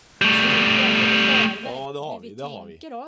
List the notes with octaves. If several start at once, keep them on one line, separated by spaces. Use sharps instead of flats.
G3 A3